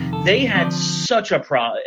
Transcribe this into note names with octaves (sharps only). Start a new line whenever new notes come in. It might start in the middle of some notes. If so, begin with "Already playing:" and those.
Already playing: F2 C3 D#3
A4
D3 F3 C4 D5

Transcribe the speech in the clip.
they had such a problem.